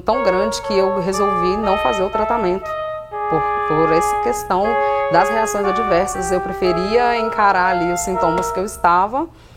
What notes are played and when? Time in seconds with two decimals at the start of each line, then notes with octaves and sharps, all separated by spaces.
0.13 A#4 C#5
0.62 A4 C#5
1.13 G#4 D5
1.62 A4 D#5
2.13 A4 E5
2.63 D#5
3.13 G#4 D5
4.63 G#4 C#5
5.14 G#4
5.63 F#4 D5
6.13 G4
6.64 G#4 E5
7.14 A#4 E5
7.64 A4 F5
8.14 A#4 E5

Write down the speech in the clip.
tão grande que eu resolvi não fazer o tratamento. Por, por essa questão das reações adversas, eu preferia encarar ali os sintomas que eu estava